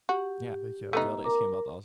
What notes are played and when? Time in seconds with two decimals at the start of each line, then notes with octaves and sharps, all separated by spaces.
0.09 F#4 G4
0.93 A3 B3 D#4
1.24 A#4 A#5 D6